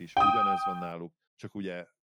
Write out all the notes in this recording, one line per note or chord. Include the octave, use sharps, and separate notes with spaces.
G5 D#6